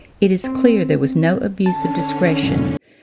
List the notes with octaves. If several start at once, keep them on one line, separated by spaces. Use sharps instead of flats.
C4
D3 C#4 A5
C2 F2 A2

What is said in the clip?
it is clear there was no abuse of discretion.